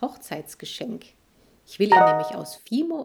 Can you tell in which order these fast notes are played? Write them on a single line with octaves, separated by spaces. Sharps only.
A#5 F#5 D#5